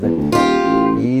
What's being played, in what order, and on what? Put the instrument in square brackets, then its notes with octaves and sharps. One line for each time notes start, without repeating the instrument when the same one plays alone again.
[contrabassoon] E2
D2
[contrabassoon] D#1 [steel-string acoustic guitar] F4 G4
[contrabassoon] A1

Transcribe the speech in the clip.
né? E